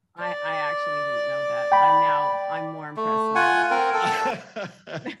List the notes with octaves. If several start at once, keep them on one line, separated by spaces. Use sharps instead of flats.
D5
G5 B5
A3
F4 F#5 G#5
C4 A#4
A4